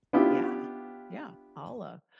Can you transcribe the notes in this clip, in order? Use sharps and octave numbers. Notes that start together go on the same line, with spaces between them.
B3 D4 E4 F4 G4